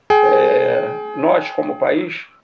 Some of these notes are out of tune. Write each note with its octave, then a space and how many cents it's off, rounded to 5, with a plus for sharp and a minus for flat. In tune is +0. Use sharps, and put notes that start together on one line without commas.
G#4 +25 G5 +0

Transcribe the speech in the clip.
é, nós, como país,